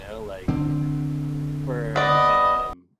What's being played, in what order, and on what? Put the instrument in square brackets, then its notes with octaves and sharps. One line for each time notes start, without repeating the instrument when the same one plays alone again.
[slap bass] D3 C4
[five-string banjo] B3 D5 [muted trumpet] D#5